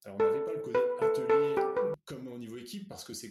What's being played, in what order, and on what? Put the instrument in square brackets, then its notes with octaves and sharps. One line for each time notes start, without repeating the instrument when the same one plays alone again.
[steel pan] A4
B4
A4
A4
G4
B4